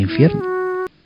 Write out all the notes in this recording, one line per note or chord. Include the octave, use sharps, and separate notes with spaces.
E4
G#4
F#4